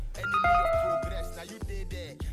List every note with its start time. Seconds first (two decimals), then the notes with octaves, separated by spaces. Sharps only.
0.24 F6
0.34 D#6
0.44 F5
0.55 D#6
0.65 E5